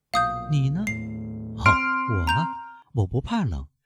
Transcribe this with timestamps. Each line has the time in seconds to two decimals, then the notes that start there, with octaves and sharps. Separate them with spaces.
0.14 B1 A#2 F5 D#6 G6
0.87 D#2 A2 A3 C7
1.66 C4 C6 F6 D7
2.27 A#5 G6 F7